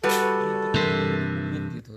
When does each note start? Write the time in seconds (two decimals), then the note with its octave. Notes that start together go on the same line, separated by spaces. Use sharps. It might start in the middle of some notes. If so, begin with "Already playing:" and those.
0.03 G3 F#4 A4 B4
0.74 G2 C3 E3 A#4 C6